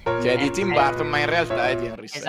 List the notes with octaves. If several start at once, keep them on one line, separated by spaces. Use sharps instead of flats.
A#2 A#4 C#5
A#2
A#2
A#2
A#2 B4 D#5
A#2
A#2
A#2
A#2 C#5 E5
A#2